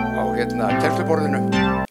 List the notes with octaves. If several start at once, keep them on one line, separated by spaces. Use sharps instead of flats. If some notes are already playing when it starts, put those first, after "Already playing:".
Already playing: B1 B2 A3 G5
A2 G3 C4
C2 C3 G3 C4 A5